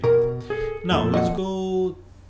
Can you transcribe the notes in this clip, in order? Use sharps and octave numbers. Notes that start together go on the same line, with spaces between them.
B2 A#4
G#4 A4
F2 A#2 A4
D#5 F#5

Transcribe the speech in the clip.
you. Now let's go